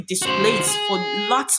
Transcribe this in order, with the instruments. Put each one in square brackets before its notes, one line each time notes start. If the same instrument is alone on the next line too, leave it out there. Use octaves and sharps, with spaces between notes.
[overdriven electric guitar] F#4 C5
G#4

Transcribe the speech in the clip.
displaced for lots